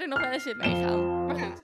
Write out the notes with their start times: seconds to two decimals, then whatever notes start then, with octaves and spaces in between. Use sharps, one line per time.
0.16 F6 C7
0.63 F2 F3 E7 G7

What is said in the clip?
er nog wel eens in meegaan. Maar Ja. goed,